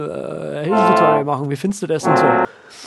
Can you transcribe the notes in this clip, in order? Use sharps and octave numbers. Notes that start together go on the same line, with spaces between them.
A2 A3 C4 F4 A4
A#2 F#3 A3 C4